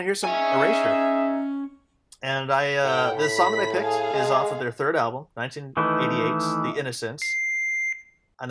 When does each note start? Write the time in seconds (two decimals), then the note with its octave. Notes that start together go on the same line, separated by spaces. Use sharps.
0.24 C#4 D#4 G#4 E5 G#5
2.84 A2 F#5 G5
3.19 B5 B6
3.74 G#4 A4 F5
4.13 G#3
5.77 D#3 E3 A3 E4
7.22 C7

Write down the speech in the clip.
to hear some Erasure, and I uh, the song that I picked is off of their third album, 1988's "The Innocents," and